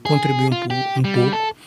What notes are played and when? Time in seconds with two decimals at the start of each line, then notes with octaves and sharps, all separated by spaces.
0.06 G#4
0.52 F4
0.70 G4
1.04 G3
1.33 A4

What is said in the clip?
contribuir um, po um pouco